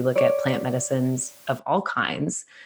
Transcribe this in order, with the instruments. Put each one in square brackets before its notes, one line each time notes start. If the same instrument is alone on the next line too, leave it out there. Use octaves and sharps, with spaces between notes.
[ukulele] C#5 D5